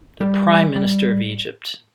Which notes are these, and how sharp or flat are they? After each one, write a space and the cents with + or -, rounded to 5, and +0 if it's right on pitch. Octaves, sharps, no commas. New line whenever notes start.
G3 +10
G3 +5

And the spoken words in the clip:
the prime minister of Egypt